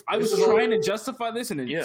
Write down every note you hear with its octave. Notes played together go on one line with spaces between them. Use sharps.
G#4
A4
G4
A4